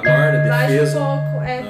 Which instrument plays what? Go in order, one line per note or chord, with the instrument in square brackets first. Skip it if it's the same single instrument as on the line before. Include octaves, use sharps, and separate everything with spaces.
[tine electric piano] D3 D#5 G#6 C7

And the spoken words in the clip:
guarda, baixa defesa. um pouco. É, É.